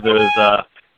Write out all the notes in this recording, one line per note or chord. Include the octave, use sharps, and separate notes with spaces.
F#5
C5
G#5